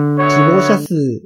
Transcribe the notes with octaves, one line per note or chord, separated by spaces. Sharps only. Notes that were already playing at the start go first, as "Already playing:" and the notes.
Already playing: D3
B3 F#4 C#5 E5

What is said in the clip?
死亡者数